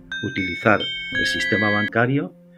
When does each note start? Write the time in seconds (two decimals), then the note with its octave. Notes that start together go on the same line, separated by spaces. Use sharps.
0.12 G6
0.38 C#7
0.80 G7
1.15 G#6
1.40 B6
1.54 B6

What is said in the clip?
utilizar el sistema bancario